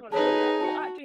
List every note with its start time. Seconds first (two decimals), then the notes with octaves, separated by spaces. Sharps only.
0.12 D#4 G#4 A4 B4 C#5 G#5 A5
0.61 F#4 A5 C#7